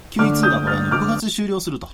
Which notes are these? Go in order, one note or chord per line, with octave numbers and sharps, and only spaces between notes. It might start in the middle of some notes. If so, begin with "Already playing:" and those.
D3 A3 D4 D6 F6
D#6 G6
F6 A6
D6 F6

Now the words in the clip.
QE2 がこれ、あの、6月終了すると。